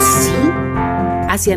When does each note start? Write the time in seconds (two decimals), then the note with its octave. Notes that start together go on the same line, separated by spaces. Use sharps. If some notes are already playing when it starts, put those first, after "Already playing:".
Already playing: C3 G4
0.14 C3
0.34 C4
0.56 C3
0.76 F2
0.98 F3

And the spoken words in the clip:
sí hacia